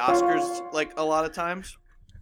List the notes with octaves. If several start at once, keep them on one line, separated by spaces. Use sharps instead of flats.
F4 C#5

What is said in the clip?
Oscars like a lot of times,